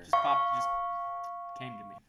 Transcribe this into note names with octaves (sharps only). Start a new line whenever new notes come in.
F5 C#6